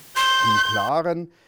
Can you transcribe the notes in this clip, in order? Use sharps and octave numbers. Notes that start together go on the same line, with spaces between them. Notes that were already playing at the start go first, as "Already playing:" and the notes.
C6 G6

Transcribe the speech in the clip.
im Klaren,